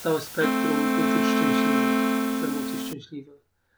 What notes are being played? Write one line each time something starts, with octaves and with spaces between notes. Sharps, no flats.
A3 C4